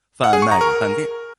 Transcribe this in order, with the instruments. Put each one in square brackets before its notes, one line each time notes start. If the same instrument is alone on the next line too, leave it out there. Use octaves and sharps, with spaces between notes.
[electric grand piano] F#5
G#4
C#6
A#5
A#4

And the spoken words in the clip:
贩卖给饭店。